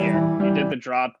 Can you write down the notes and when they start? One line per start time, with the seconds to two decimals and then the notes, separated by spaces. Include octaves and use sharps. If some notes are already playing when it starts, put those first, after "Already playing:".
Already playing: E3 G3
0.14 E3
0.40 G3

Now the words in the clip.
year. He did the drop.